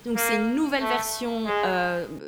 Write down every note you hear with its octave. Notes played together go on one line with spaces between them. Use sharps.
A#3
A3
G#3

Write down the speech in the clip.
Donc c'est une nouvelle version euh,